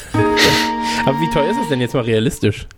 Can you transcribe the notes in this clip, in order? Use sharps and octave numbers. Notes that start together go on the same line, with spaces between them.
A#3 D#4 G#4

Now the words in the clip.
Aber wie teuer ist das denn jetzt mal realistisch?